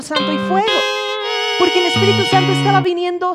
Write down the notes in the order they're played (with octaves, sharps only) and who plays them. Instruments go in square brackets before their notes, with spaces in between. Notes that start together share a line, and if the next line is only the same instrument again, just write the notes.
[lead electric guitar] G3 C5
[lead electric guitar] G#4 [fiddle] C5
[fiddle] A#4 F#5
[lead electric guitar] A2
C#3